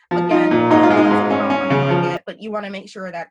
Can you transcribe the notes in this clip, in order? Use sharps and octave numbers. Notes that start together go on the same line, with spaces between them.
F3
D#4 F4
A#2
G#2 D#4
F4
G#3
D#4
G#2 D#4
C#4
C#4
C#3
F3